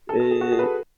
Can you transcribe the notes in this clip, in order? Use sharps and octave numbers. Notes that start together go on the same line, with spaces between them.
A4
A4
G#4
F#4
G#4
B4
A4